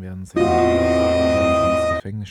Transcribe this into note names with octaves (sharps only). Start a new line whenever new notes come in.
E2 A2 C4 F4 F#4 D#5 D#6